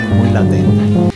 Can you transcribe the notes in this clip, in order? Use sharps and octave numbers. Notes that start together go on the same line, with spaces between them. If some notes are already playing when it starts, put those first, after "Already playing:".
Already playing: A6
G2
D3 F#3
G#2
F3